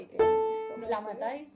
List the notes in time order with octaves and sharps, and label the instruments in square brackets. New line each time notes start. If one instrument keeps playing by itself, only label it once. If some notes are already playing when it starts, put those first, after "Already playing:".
[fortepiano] A4